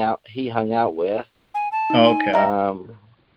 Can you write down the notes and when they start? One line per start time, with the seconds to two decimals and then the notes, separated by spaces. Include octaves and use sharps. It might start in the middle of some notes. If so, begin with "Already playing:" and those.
1.54 G#5
1.72 A5
1.90 D#4
2.05 G#5
2.34 D#5 E5 A#5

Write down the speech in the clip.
out he hung out with. Oh, okay. Um,